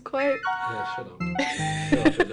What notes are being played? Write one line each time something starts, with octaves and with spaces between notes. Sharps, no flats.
E6 A6 A#6 C7 D#7
F#5 A#5 C#6 F6 F#6
D#2 F3 E6 C7 E7
F#5 A5
A1 G#2 D#3 G5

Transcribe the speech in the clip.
quote. Yeah, shut up. Shut up, shut